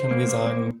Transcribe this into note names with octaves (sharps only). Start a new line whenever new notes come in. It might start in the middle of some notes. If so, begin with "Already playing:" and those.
Already playing: C5
A#3
A#3
A#3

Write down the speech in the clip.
können wir sagen,